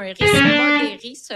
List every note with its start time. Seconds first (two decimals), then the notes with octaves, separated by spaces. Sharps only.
0.22 G#4
0.34 C#4
0.45 D4